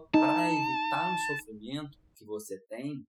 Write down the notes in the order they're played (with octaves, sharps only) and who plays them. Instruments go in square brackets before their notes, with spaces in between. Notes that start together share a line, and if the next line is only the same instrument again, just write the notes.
[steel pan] D#4 [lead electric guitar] A5